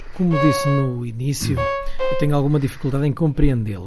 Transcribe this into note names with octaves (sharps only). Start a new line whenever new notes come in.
C#5
C#5
C5